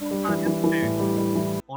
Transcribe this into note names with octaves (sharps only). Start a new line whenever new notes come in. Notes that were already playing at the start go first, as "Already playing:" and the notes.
Already playing: D4
G3
E3
E3
E3
A2
G3
G3
E3